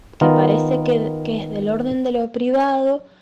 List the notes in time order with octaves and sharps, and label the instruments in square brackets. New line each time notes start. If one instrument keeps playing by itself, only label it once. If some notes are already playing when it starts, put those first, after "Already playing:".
[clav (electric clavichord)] D#3 B3 F4 A#4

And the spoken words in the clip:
que parece que, es del orden de lo privado,